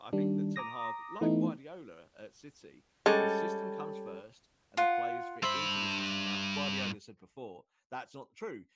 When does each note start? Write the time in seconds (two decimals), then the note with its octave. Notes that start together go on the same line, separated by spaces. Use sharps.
0.13 D#3 G3 D4
0.56 A#5 D6 D#6 A#6
1.21 E3 A3 B3 D#4
3.06 G3 G#3 C#4 A4
4.77 F4 F#5
5.43 G2 C5 E5 B5